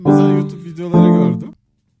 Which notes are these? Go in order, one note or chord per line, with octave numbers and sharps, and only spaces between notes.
D3 G3 D4 G4
F3 A3 D4